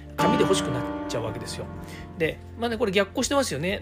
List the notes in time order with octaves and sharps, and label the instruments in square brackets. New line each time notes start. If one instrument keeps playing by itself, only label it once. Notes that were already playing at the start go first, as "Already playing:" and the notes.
[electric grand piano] G2 D#3 F#3 [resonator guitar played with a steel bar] D4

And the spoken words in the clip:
紙で欲しくなっちゃうわけですよ。でまあねこれ逆行してますよね。